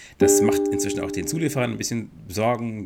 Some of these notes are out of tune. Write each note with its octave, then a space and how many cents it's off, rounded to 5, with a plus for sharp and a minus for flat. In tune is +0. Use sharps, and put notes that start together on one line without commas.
D4 +20 G4 +35